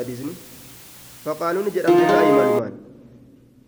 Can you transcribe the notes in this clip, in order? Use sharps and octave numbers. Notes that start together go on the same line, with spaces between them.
F3
D#4
G#3